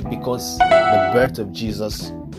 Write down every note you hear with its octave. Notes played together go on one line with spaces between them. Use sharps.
F#5
E5